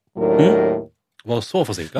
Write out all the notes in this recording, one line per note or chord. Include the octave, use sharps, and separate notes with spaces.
D#2 A2 F#3 D4 A#4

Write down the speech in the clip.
Hmm? Var så forsinka?